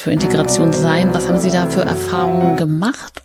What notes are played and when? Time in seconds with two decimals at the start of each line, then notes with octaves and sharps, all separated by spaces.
0.17 C2 B2 F#3
0.45 C2 B2 F#3 D5
0.59 C5
0.73 C2 B2 F#3 C5
0.83 B4
0.92 C5
1.02 C2 B2 F#3
1.29 D2 C3 E3 D5
1.43 E5
1.57 D2 C3 E3
1.85 F#2 F#3
2.13 F#3 F#5
2.18 F#2
2.27 E5
2.41 C3 F#3 F#5